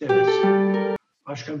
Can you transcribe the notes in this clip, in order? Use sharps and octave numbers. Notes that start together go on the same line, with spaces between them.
G4
A4
G3
A#4